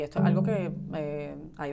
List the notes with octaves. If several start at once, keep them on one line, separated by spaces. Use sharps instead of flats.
D3 F3 G3 G4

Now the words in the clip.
esto es algo que eh, hay